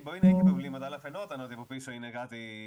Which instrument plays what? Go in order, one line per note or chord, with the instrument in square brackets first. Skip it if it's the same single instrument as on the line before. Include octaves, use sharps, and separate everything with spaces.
[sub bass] F#3